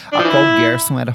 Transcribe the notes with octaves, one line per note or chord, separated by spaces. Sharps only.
D4
F3
E3
E4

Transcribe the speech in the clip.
a qual Gerson era